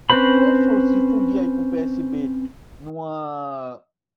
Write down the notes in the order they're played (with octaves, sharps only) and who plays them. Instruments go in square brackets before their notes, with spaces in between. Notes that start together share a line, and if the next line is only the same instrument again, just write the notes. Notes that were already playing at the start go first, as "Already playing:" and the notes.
[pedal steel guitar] C4 C#4 B4 C5 B5